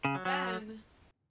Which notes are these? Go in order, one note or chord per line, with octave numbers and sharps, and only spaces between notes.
C#3
F#3
F#3